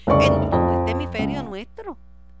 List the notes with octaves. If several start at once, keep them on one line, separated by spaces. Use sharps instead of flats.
F1 C2 C#3 D5 C#6
F2
C#2